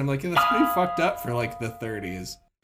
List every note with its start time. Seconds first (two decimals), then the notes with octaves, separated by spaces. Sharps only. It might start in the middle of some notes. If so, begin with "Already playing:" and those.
0.36 F5 G#5 B5 D#6 F6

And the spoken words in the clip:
I'm like, yeah, that's pretty fucked up for like the 30s.